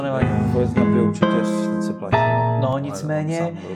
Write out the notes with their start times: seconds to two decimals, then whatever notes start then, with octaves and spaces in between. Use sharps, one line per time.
0.22 D#2 G#2 B2
0.77 G#2 E3 G#3
1.22 F3 G#3 E4 C5 C6
2.13 A#2 G#4 E5 A5 A#5